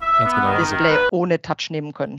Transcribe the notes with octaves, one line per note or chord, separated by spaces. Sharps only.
E5
B3
D#3
D#3
B4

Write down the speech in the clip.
Ganz genau. Also Display also, ohne Touch nehmen können.